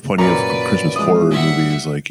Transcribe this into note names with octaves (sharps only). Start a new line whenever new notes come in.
F#2 A#2 A#3 B4 D5 A#5 C#6
E3 F3 G#3 D#6
G3 E5 F#5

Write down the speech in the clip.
plenty of Christmas horror movies like,